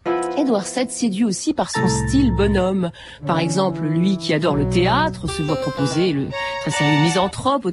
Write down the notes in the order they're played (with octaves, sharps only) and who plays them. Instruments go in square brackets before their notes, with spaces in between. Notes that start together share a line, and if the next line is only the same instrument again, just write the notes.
[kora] F3 B3 E4 B4
[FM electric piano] C2 A2 A4 A#5 A6
[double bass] D3 C#4
E3
B1 F#3
[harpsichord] G4
C4
C5
E3
D#3
[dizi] C#5 [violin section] A#5
[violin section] D5 F#5 A5 [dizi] A#5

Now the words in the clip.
Édouard VII séduit aussi par son style bonhomme. Par exemple, lui qui adore le théâtre se voit proposer le très sérieux misanthrope au